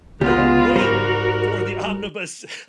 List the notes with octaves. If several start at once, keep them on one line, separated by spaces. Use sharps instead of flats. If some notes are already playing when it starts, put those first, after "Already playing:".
C#2 G#3 B3 F4 G4
G#2 G3 F#4 A#4 C5